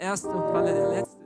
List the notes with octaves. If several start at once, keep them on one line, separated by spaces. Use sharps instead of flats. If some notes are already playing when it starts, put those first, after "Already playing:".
D#4 G4
A#2
G3 G4
A#2
G3 A#4